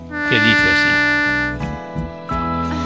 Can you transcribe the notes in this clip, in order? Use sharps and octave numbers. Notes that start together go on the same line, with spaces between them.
D4